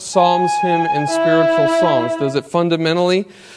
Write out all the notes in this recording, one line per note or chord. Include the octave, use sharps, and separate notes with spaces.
G#5
E4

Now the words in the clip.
psalms, hymn, and spiritual songs. Does it fundamentally